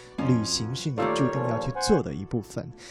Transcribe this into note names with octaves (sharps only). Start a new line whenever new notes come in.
F2 F3 C#4
D#3 G3 A3 A#3 F4 C#5 D5 E6
A#2 F3
C5 F#5 G#5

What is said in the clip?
旅行是你注定要去做的一部分。